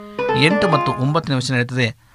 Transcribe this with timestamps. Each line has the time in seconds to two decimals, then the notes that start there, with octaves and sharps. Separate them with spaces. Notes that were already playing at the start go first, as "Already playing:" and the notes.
Already playing: G#3
0.19 B4
0.28 C3 A4
0.50 D4
0.63 G#4
0.72 G#3 F4